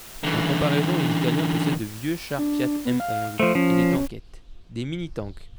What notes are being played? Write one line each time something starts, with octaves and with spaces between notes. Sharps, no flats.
D3 E3
D4
B3
F5
F3 A3 C5
F3 C#4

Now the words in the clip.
En comparaison, les Italiens possèdent de vieux chars Fiat M11 et des tankettes, des mini-tanks